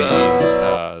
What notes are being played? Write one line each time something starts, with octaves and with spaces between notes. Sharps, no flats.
B2 F#3 B3 E4 E5
B2 F#3 B3 E4 D5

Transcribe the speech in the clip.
you Uh, mean uh